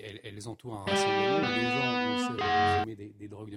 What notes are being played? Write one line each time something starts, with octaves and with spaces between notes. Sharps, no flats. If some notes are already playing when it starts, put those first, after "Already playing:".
G3 G4
B3
G#4 F#5